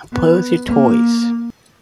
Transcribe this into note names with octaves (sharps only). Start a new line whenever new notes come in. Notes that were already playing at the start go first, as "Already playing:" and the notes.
B3
A#3